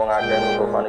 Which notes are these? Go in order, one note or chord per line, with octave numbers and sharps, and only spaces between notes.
A#2 G#3 G5